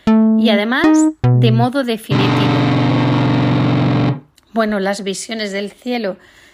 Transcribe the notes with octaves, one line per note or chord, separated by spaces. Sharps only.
A3
D#4
B2
B2 D3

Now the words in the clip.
y además de modo definitivo bueno, las visiones del cielo,